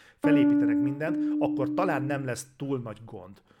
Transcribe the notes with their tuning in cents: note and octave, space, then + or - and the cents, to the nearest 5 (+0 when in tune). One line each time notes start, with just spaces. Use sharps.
D4 -25
D4 +30